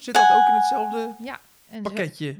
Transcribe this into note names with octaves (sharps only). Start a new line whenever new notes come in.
F#5 G#5